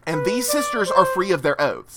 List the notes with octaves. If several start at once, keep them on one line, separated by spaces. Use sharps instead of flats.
B4
D5
C5